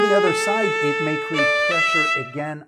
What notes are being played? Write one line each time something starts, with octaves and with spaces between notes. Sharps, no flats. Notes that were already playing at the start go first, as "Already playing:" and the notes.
Already playing: G#4
A4
D5
E5